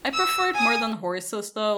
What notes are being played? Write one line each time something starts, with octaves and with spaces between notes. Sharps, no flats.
E6
G#5 D#6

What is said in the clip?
I prefer it more than horses, though.